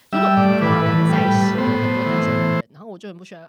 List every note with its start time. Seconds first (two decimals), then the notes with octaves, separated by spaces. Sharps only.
0.13 G3 E5
0.37 A2 D5
0.61 E3 B4
0.86 A2 B4
1.09 G3
1.22 B4
1.34 A2
1.58 B3 C5
1.82 A2
2.06 E3
2.31 A2